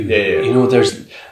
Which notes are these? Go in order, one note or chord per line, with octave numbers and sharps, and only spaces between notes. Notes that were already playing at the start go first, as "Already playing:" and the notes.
G4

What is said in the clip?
Yeah, yeah. You know, there's